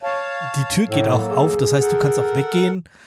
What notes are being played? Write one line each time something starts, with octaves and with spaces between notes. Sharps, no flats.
C#5 F5 A5
A2 F#3 A#3 A4
G#4
A4 A#4 F#5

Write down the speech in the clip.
die Tür geht auch auf. Das heißt, du kannst auch weggehen